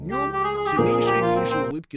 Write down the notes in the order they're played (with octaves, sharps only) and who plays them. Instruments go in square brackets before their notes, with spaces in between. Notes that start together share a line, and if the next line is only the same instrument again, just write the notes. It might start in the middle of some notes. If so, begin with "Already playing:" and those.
Already playing: [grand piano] C#2 F3 A3
[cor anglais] G4
G4
G#4
G#4
G4
[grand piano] A#2 F3 A#3 D4 [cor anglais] G#4
[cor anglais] G#4
G4
F4
C4
C4